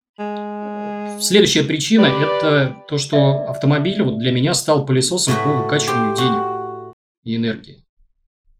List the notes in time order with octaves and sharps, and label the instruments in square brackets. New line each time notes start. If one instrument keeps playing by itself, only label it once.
[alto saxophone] G#3
[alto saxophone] G4 [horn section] B4 D5
[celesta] D5 E5
[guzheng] A2 A3 F#4 B4
G4 C5 G5
F#4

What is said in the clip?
Следующая причина– это то, что автомобиль вот для меня стал пылесосом по выкачиванию денег и энергии.